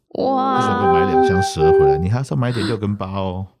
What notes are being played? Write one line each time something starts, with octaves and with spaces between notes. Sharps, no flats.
A#2 G#3
G4 G5
G4 G5
G4 G5
G4 G5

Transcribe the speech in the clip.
哇！不准给我买两箱十二回来，你还是要买点六跟八哦。